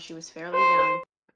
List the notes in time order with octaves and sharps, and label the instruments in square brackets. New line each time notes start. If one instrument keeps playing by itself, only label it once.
[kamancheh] C5